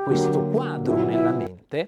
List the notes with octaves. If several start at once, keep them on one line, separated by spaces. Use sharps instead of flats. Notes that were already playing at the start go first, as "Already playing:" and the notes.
Already playing: G4
D3 F#3 A#3
A#2 F#3 B3 E4
E4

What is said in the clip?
questo quadro nella mente,